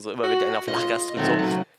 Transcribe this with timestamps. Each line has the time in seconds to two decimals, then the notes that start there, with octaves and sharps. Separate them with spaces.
0.23 F#4
0.68 F4 D#5
1.17 D#3 F#3 A3 C4
1.39 C#3 F#3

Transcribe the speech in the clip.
So immer, wenn der einer auf Lachgas drückt, so